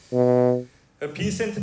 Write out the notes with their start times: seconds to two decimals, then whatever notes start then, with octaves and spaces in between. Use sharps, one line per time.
0.13 B2